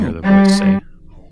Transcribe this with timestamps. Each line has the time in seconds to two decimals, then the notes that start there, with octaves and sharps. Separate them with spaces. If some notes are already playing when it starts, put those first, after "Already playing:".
0.23 G3